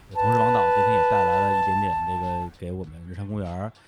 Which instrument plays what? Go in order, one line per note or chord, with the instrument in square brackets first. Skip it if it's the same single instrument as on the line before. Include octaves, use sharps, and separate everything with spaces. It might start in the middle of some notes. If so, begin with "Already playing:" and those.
[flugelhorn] B4 [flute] A5